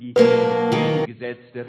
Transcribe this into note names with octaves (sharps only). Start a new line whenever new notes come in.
B2 F#3 A#3 D4 B4
D#3 F#3 A#3